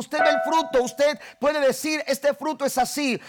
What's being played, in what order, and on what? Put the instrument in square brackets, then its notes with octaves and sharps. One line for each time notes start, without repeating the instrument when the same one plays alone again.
[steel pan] E5 F#5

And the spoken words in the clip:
usted ve el fruto, usted puede decir, este fruto es así.